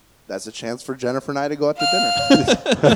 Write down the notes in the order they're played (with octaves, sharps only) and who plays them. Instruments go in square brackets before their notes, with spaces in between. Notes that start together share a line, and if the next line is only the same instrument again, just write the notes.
[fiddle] F5 F6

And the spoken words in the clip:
that's a chance for Jennifer and I to go out to dinner.